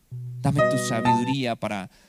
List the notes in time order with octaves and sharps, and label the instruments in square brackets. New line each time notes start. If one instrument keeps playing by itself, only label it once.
[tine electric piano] B2
[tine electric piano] G3 B3 F#4 B4 [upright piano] D#5
[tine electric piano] B2 [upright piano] A5